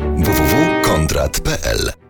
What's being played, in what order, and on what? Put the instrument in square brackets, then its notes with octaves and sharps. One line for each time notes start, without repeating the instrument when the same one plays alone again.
[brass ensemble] C2 G4 D#5 [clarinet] D#4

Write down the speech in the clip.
www.kondrat.pl